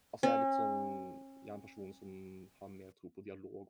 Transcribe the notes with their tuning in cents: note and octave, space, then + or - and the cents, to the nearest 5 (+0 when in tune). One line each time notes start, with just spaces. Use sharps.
C#4 -40